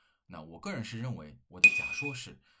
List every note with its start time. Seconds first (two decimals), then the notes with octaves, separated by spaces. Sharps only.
1.64 D#7